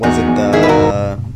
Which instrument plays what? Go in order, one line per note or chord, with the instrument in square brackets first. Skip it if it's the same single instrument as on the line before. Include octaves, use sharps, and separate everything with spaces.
[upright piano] E2 [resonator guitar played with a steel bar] D#4 F#4
[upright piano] E2
[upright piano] D#3 [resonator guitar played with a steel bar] E4 G#4
[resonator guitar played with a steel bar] B4
F#4 A#4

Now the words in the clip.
was it the